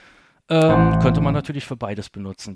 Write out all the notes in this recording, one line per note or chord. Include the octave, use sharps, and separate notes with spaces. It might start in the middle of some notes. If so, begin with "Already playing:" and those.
A1 C5 F#5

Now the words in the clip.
Ähm, könnte man natürlich für beides benutzen.